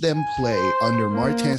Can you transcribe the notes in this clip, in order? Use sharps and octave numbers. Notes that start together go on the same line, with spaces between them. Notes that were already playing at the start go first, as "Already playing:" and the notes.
G#5
C5
A#3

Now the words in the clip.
them play under Martin